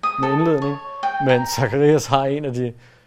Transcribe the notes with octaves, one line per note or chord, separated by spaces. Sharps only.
D#6
A4
C#5
G5
A#5